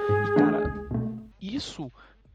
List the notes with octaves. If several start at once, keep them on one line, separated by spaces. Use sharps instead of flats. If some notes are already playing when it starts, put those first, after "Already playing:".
Already playing: G#4
G#2
E3 A3 D4
C#2
B2 A3